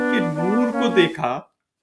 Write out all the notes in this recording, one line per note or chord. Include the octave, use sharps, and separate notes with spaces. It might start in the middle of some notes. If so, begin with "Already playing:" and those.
Already playing: B3 D4
B3 D4
A#3 C#4